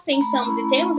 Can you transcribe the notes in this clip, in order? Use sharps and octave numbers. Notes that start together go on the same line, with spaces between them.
A#5
A3 B5
C#4 E4
A3